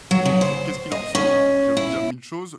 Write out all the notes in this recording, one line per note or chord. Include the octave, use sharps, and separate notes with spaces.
F#3
C#3
C5
D#5
C#4
E4